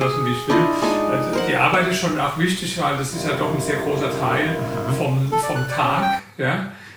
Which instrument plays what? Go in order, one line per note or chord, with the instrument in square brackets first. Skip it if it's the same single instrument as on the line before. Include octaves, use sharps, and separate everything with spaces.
[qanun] G#4
D4 E4 F4 D#5
G#3 D4 D#4 G#5
A#4 C5 F#5
E5
[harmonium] F#2 C3 D#3 G3 E4 F4
[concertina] A4
D5
F#6
D5
C#4
G5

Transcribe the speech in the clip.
lassen, wie ich will. Äh, die Arbeit ist schon auch wichtig, weil das ist ja doch ein sehr großer Teil mhm. vom, vom Tag, ja?